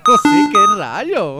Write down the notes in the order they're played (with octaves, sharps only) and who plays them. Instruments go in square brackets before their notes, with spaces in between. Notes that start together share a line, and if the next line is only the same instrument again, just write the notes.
[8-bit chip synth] D#6
D4
D#6